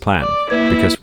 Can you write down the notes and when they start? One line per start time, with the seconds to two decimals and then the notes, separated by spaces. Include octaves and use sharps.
0.21 D5
0.50 A#3 E4 B4 G#6